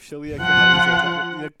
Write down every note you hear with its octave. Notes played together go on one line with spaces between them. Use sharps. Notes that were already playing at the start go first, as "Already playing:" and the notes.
F3 F#5